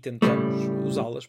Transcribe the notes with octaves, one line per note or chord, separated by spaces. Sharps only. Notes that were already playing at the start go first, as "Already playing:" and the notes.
A2 C#3 F3 G3 A3